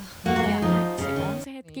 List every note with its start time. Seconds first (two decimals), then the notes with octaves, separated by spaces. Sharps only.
0.26 A#3 F#4
0.36 A#3
0.43 G#3
0.62 F3 D#4
0.98 C#3 C#4
1.16 D#3